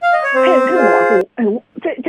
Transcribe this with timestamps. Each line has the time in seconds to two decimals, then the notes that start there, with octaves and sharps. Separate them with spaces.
0.03 F5
0.13 D#5
0.24 C#5
0.34 C4 C5
0.75 F4 G#4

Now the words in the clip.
很坑偌久，哎，这这